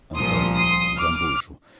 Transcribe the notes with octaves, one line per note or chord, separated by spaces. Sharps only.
C2 A#2 F3 C6 D#6
C6 D#6
D6 F6